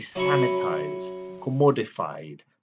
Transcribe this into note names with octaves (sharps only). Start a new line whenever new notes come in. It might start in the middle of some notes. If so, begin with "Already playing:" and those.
F#3 C#4 E5 A#5 B5 C#6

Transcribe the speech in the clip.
sanitized, commodified,